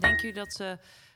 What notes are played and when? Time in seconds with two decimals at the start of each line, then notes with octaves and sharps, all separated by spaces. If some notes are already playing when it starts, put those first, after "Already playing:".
0.04 A#6